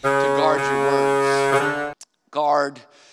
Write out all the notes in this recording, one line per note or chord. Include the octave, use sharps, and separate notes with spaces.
C#3
C#3
C#3
D3